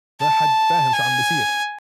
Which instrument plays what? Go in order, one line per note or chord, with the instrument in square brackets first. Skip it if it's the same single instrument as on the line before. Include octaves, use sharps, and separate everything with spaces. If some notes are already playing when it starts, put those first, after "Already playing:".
[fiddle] A5
G#5